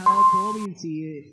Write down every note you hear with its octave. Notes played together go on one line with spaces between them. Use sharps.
C6